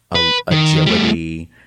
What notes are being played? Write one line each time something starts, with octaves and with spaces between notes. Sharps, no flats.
B4
D#3
G3 A3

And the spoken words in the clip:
agility,